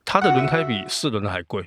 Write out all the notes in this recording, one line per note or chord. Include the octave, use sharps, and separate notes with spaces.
F#5
F#4
E5